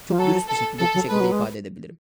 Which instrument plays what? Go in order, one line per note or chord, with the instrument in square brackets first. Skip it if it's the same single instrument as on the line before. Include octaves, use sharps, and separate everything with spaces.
[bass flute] F3
[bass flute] F#3 [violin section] A4
[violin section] A4
[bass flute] F3 [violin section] A4
[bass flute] F#3
[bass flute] G#3 [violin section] B4
[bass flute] F#3
G#3